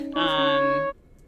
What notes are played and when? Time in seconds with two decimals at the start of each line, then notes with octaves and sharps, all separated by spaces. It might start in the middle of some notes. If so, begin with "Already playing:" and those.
Already playing: C#4 D#4
0.16 D#4 C#5
0.38 C#4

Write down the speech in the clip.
Um,